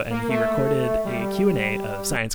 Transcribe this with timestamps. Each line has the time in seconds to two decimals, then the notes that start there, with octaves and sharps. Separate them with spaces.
0.10 A#3
0.29 A3
1.05 G3